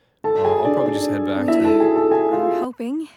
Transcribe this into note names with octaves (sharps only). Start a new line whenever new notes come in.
A4 A5
G#4 G#5
D4 D5
D4 D5
E4 E5
A4 A5
G#4 G#5
A4 A5
G#4 G#5
F4 F5